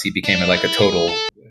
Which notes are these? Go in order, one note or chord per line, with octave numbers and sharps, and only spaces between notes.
D4
E4
G#4
A4